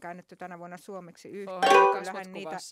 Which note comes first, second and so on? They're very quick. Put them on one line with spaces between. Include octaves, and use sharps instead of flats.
G5 C#5 G4 B4